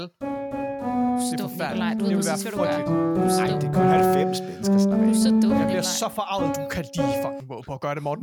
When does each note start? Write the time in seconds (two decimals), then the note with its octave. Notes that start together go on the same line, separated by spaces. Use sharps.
0.22 C#4
0.52 C#4
0.80 B3
1.69 A3
1.99 G3
2.56 D4
2.87 E3
3.16 F#3
3.46 D3
3.75 F#3
4.63 G3
4.92 A3
5.22 A3
5.50 C#4
6.39 C#4
6.98 C#4